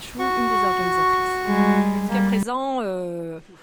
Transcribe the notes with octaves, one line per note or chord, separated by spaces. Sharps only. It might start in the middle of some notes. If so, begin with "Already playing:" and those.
F#4 C#6
G3 G#3
G3 A#3